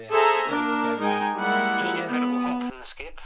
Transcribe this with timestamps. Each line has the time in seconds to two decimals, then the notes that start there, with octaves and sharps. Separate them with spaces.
0.11 G#4 A4 C5 E5 G#5 A#5
0.49 A#3 D4 A#4
1.00 G#3 D#4 G5 G#5
1.35 G3 G#3 A#3 E4 F#5
2.09 B3